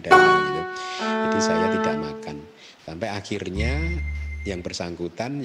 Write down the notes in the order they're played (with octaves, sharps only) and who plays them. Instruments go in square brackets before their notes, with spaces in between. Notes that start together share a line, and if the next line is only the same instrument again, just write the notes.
[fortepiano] F#4 F#5 C#6
[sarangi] A3
[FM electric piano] D2 C7